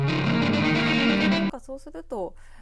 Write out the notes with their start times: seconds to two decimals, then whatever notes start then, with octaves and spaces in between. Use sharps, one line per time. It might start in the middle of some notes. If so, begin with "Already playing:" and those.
Already playing: C#3
0.08 F3 D#4
0.25 A#3
0.41 G#2 D4
0.53 D4
0.59 D#3
0.64 D#4
0.75 A#3 E4
0.86 D#4
0.93 A#3
0.98 C#4
1.09 G3 D4
1.20 D#4
1.32 E4